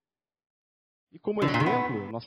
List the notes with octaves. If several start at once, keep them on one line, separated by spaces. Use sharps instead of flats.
D3
F#3
A#2
D#3
B3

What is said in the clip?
E como exemplo, nós